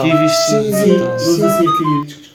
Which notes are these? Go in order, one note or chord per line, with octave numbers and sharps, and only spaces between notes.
E5
D#5
C5
E5
D#6
C6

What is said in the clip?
Aqui viste sim, luzes de Natal. sim. Luz assim a cair,